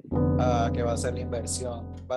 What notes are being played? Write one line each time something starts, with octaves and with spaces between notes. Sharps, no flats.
F1 D3 B3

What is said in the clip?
a que va a hacer la inversión. Va